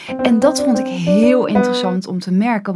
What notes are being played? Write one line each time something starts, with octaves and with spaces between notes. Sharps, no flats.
C4
C4
B3
C4
D4
C4
D4
D4
B3